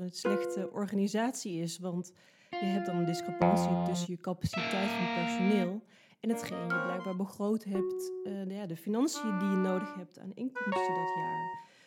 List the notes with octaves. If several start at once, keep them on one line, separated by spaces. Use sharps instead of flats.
F4 B4
F4
F2 F3
A#3 E5
A#3 D4
A#3 D#5
C4 C#4 C#5 F6
C6
F#4
D4
B4
F#4 C#5 A#5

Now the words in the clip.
een slechte organisatie is. Want je hebt dan een discrepantie tussen je capaciteit van personeel en hetgeen je blijkbaar begroot hebt, uh, ja, de financiën die je nodig hebt aan inkomsten dat jaar.